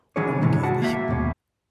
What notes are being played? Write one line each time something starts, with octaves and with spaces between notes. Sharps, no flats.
D#3 F#3 C#4 D4 G#4 C#5
A2 C3 E3 G#3
F#4 F#5 A5
A#3 E5
D#2 G#2 B2 C#4